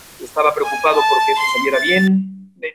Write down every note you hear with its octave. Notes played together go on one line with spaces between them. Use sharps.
G#5
A5
C6
A6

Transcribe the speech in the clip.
estaba preocupado porque eso saliera bien.